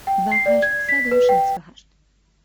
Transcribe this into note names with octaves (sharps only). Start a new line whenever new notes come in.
G5
C7
D5
G#6
B6
B4
G5